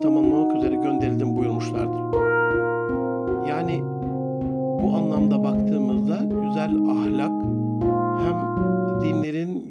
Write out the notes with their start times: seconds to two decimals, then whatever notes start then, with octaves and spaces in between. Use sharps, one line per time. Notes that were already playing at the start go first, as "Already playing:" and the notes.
Already playing: D#4
0.23 F#4
0.62 F#4
1.00 A#2
1.38 F4
1.76 F4
2.13 A#4
2.51 F4
2.89 C4
3.27 F#4
3.65 C#3
4.02 C4
4.41 C4
4.79 G#3
5.17 G#3
5.54 G#3
5.92 G#3
6.30 G#4
6.68 D#4
7.05 G#4
7.43 A#2
7.81 F4
8.20 F4
8.57 F#3
8.95 A#2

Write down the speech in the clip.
tamamlamak üzere gönderildim buyurmuşlardır. Yani bu anlamda baktığımızda güzel ahlak hem dinlerin